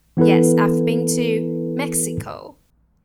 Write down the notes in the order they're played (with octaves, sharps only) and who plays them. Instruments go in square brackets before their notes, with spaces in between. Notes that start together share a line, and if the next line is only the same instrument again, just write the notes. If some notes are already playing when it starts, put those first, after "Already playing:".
[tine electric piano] E3 B3 E4 A4 B4